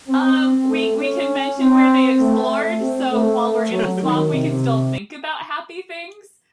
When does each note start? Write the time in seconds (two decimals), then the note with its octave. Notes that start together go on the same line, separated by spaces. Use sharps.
0.08 C4
0.69 A3
0.99 C#4
1.60 C4
2.20 A3
2.80 C4
3.10 A3
3.71 F#3
4.01 D#3
4.31 C3